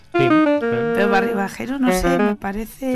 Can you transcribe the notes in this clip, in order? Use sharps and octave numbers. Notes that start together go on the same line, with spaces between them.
F4
D#4
D4
A#3
F#3
F3
G#3